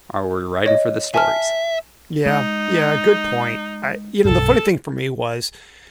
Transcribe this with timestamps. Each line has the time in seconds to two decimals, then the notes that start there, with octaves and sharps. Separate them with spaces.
0.66 C#5 D#5
1.14 E5 G#5 A5 F6
2.26 G#3 D#4
4.25 B1 G2 A4 A5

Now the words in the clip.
Are we riding for the stories? Yeah, yeah, good point. I, you know, the funny thing for me was